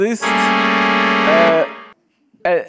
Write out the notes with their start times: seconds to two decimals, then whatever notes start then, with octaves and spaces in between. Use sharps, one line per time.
0.22 G3 A3 A#3 C#4 G#4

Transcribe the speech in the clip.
is. Uh, en,